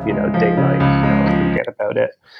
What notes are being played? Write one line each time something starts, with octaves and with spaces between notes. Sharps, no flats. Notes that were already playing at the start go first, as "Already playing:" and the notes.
Already playing: C#2 C#3 F3 E5
G#3
F3
C#3
C#2
G#3
F3